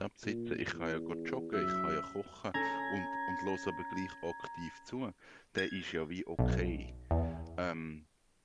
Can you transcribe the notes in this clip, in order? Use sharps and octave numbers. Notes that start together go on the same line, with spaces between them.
A#2
E2
F#2 E5
C#4 A4 A#5 G#6
G#6
B1
E2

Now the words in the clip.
absitzen? Ich kann ja gut joggen, ich kann ja kochen und, und los aber gleich aktiv zu. Der ist ja wie okay. Ähm,